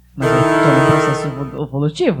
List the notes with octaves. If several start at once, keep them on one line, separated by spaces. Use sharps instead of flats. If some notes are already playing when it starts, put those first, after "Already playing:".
D#3 E4 A4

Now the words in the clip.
Mas eu estou num processo evolutivo,